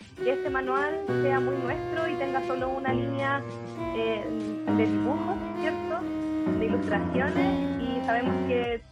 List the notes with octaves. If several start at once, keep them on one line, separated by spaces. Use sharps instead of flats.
F#4
G4
B2 F#4
F4
A#2
E4
D#4
G#2 D#4
E4
F4
D#4
F#2
G2
F2
F#2
F2 C#4
C4
F#2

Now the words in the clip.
que este manual sea muy nuestro y tenga solo una línea eh, de dibujos, ¿cierto? De ilustraciones y sabemos que